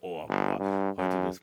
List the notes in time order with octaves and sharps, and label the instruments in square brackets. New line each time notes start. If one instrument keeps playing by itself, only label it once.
[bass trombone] G1
G2
F#2